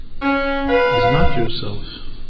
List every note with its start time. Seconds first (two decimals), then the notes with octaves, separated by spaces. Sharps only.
0.22 C#4
0.69 B4 F5